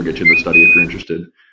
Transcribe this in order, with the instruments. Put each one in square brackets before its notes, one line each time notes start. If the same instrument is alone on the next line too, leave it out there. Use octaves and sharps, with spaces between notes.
[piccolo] C7
D#7
D#7